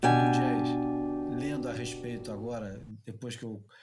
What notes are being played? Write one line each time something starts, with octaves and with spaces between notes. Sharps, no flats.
B2 D4 G4 G#5